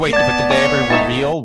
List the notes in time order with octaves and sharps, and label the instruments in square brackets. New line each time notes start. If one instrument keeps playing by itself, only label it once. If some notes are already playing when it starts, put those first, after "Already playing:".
[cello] B3 [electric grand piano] D5 G#6 [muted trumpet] A5
[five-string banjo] A3 C#4 [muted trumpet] C#5
[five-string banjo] E3 A3 D#4 [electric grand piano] A6 E7